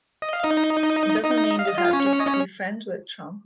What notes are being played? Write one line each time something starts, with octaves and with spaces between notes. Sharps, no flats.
D#5
F5
D#4 D#5
D#4 D#5
F5
D#5
F4 F5
C#4 C#5
D#5
C#4 C#5